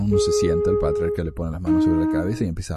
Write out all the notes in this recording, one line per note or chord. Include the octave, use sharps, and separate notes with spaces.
G#4
D#4